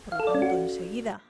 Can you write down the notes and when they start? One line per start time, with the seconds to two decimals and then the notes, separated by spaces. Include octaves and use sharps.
0.12 F5
0.20 A4
0.27 D5
0.35 C#4
0.42 F#4